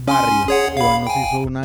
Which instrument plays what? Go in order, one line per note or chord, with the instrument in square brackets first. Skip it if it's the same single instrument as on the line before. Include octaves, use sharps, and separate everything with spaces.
[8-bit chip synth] C#4 G#5 C6
G#4 C#5 F#5
F5 B5
G5 G#5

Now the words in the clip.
Barrio. Iván nos hizo una